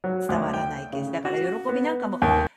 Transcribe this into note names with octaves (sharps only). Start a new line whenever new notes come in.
F#3
D2
G5
C#3
F#4
B3
D#2